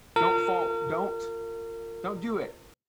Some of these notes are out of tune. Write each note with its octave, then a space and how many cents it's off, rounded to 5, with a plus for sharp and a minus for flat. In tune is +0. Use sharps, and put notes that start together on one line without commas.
F4 +0 A#4 -35